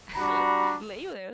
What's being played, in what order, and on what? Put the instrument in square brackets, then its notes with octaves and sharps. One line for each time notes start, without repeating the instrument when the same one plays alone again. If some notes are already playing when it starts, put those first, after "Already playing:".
[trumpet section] G3 D4 F#4 A#5 B5